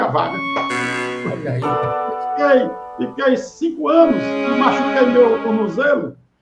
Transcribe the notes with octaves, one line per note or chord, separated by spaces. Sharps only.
C#4 C#6
B2
B3 A4 D5
G#3 C#4